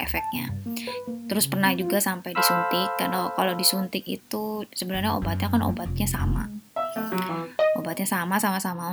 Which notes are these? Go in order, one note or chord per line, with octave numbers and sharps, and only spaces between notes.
C#2
A5
C3
G2
A#3
B4
A#3
C#3
C4
F4
A4 C5 F5 B5 E6
F#2
F#2
A#3
F1
F1
G#3
E5
A3
F#3
E3
D#5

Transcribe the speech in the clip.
efeknya terus pernah juga sampai disuntik karena kalau disuntik itu sebenarnya obatnya kan obatnya sama. Obatnya sama sama-sama